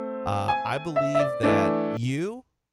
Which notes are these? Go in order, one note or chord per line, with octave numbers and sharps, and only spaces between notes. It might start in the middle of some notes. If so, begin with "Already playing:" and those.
Already playing: A3 C4
G#5
E5
E5
D5
E3 A3 D4